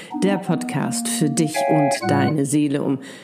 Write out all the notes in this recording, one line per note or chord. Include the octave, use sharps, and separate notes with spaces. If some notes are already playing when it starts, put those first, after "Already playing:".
B3 D4 D#4
B3
A#3
C#5 E5 F5 G5 G#5
A2 G3 F4 F#5 F#6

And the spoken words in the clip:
Der Podcast für dich und deine Seele, um